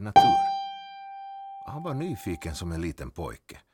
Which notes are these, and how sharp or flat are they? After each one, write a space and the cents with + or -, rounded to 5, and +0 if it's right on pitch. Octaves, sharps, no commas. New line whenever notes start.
G5 +5